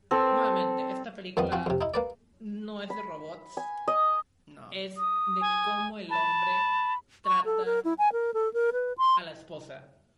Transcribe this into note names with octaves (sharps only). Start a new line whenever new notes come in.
C4 A4
F2 D#3 F3 B3 D#6
F3 C4 F#4
F2 C3
D#4 E4
A#3 B4 D5
B5
G#5
D#5
D#6
G#5
A5 B5
C#6
A4
A#4
E4
G#5
A#4
A4
A#4
B4
C6